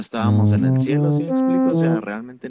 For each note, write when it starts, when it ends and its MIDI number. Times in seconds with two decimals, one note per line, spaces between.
0.21 0.55 44
0.60 0.81 48
0.88 1.17 50
1.29 1.69 60
1.71 1.94 52